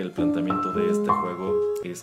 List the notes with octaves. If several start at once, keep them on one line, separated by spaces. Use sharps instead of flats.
D4
E6
G#3
C6
G#4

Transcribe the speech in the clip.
el planteamiento de este juego es